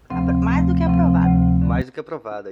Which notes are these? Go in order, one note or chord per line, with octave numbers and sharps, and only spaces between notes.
D2 C3 F3 A3 C4
D2 C3 F3 A3 C4
D2 C3 F3 A3 C4
D2 C3 F3 A3 C4
D3 A3 C4